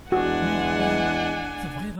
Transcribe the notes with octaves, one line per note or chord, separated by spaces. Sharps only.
E2 G#3 D4 F#4 F#5 G#5